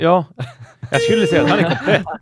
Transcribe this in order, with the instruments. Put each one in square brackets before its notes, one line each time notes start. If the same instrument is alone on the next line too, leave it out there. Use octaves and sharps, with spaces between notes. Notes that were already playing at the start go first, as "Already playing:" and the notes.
[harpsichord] A#4 A#5
[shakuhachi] D4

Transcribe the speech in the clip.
Ja, jag skulle säga att han är komplett.